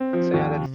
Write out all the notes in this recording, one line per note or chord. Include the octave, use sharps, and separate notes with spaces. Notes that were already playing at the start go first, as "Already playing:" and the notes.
Already playing: C4
F3
D#2